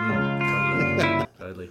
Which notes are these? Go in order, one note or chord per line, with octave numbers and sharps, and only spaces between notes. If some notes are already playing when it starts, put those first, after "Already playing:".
Already playing: F4
C#2 C#3 F3 G#3
F4
G2 D3 F3 A#3 C#4
E4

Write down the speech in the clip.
Totally, totally.